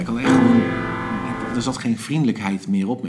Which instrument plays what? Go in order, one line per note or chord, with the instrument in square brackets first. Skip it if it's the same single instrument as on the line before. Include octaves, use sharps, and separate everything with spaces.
[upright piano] F2 A2 C3 E3